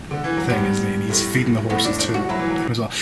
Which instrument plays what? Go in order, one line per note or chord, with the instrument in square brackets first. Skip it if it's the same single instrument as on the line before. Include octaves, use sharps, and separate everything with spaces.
[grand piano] D3
E3
F#3
[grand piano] G2 G3 [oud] B3
[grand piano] A2 A3
[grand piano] A2 A3 [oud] B3
[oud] D4
D4
F#4
[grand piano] F#3 [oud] E4
[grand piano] E3
F#3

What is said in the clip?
thing, isn't he? And he's feeding the horses to him as well.